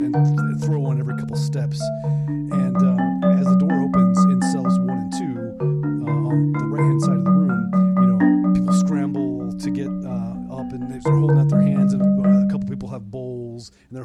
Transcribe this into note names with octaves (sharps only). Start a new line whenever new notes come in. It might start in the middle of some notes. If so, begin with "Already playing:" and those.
Already playing: D4
D3 F#5
A3
D3
D3
A3
D3
D3
A3 E5
D3
D4
F#3
F#3
C4
F#3 D5
F#3
C4
F#3
F#3
C4
F#3
C4
C4
A3 C5
D3 F#4
A3 D4
D3 E4
D3 D4
A3 E4
D3 E4
F#3
F#3
A3
F#3
F#3
B3 D4
F#3
F#3
D4
D4
F#3
F#3 D4
F#3
F#3
B3
B3
B3
D3 E4
D3
G3
G3
G3
G3